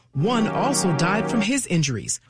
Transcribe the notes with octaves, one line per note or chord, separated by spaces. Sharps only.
D#3 F#3 A#3 C#4 G4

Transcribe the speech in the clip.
One also died from his injuries.